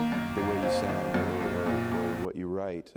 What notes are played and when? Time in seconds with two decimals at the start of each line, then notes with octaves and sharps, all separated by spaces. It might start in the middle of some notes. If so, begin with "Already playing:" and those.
Already playing: D#3 A#3
0.12 F#2
0.37 F#1
0.63 F#1 C4
0.89 D#3
1.14 F#2
1.41 A#1
1.66 A#2
1.91 A#2